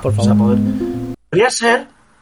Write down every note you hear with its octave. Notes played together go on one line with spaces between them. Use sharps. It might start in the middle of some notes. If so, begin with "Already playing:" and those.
G#2
G#3
G#3
B3
C4
F4
A#2